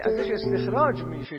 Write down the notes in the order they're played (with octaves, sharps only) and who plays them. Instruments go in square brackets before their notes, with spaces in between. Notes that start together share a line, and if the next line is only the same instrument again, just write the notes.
[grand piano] A3 [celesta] A4
[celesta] G4
[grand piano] B2 [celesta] G4